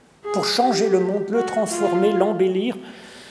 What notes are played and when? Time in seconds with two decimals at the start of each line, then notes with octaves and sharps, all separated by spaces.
0.24 G#4
0.61 G4
1.34 F#4
1.70 F4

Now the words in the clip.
pour changer le monde, le transformer, l'embellir.